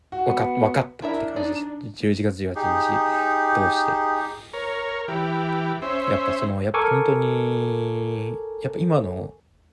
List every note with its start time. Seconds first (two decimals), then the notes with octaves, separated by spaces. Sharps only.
0.12 F#4
0.30 B3
1.02 D4 E4 A#4 E5
1.36 D#4 D5
2.56 D#4 G4 G#4
4.53 A#4 C#5
5.08 E3 G4
5.82 C#4 C5 E5
6.74 A4 A#4 G#5 C#6 D6